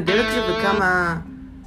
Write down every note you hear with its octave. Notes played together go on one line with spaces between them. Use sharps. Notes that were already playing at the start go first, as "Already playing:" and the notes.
A3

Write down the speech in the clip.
דלק זה וכמה,